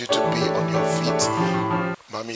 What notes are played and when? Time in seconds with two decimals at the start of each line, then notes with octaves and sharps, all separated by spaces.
0.09 A3 D4 G4 C#5
0.24 E3
0.40 A3 D4 G4 C#5
0.57 E3
0.73 A3 D4 G4 C#5
0.90 E3
1.06 A3 D4 G4 C#5
1.21 A2
1.37 F3 C#4 G4
1.54 A2
1.71 F3 C#4 G4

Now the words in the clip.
you to be on your feet. Mommy